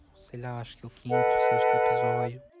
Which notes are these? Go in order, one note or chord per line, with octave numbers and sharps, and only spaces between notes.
A4 B4 D#5 F#5